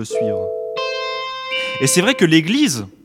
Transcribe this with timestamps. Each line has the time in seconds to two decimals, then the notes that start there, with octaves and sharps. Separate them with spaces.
0.10 A4 B4 E5
0.77 C5
1.51 D7 F7 F#7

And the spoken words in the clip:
le suivre. Et c'est vrai que l'Église,